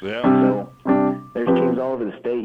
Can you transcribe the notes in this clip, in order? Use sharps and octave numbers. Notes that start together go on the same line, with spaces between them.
C3 G3 D4
C3 G3 D4
F3 C4 G4 B4